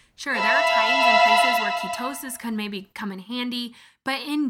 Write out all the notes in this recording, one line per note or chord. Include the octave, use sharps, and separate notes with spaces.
E5 F5 A5 B5 E6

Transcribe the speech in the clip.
Sure, there are times and places where ketosis can maybe come in handy, but in